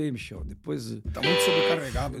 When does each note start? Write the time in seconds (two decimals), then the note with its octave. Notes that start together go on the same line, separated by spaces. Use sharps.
1.24 G4 B4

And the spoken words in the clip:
aí, Michel. Depois. Tá muito sobrecarregado.